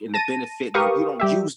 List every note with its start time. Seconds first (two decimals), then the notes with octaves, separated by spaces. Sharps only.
0.14 A5 A#6 D#7
0.74 G4 A#4 B4 F5 C#6 D#6
1.20 G3 G4 E5